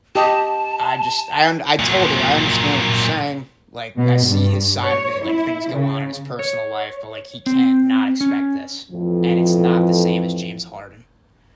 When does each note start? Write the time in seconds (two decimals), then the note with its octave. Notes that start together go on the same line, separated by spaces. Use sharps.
0.15 G4 D#5 A5
1.79 A#2 F#3
3.97 B2
4.26 G2
4.83 C#5
5.26 E4
5.71 C#3
6.39 C#5
7.46 C4
8.21 C#4
8.92 F2 A2 E3 F3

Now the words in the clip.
I just I I told her I understand what you're saying. Like I see his side of it, like things go on in his personal life, but like he can't not expect this, and it's not the same as James Harden.